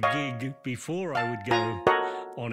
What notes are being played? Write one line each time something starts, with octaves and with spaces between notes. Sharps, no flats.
C#5 D#5 F5
F5 A5
F4 G#5 A#5
F#4 A4 A#4 C#5 D#5 F#5